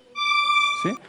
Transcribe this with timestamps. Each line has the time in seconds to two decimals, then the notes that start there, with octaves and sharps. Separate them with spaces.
0.14 D6